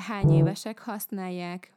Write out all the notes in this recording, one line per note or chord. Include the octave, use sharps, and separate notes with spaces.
D3 E3